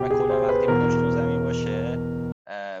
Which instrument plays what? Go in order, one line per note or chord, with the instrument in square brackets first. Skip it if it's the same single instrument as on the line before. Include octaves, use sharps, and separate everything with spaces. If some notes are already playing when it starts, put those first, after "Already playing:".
Already playing: [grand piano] C#2 B2 F#4 G4
G#4
C5
B4
E2 B2 A#4